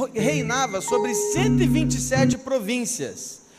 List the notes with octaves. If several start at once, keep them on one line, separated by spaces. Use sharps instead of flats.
D#3 E3 A4 C#7
C7
G#4 A#5
G1 C#3 B3
G#2 C#3 E3 F3 B3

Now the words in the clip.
reinava sobre 127 províncias.